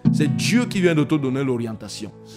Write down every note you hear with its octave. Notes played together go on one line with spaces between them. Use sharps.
C3 E3 A3 B3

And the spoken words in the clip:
C'est Dieu qui vient de te donner l'orientation.